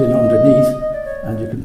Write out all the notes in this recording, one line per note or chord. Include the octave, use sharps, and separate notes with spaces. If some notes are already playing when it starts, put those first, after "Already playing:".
Already playing: D#5
D#5
D#5
D5
C#5